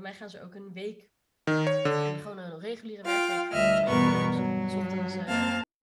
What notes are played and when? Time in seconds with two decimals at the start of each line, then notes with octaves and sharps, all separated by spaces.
1.47 D#3
1.67 C#5
1.85 D3
3.03 F4 F5 G5
3.51 D2 G3 D#5 E5 F6
3.86 E2 G2 B2 B3 A#4 C#6
4.31 G2 F#3
5.28 F#2 A#3 C4 F5 A5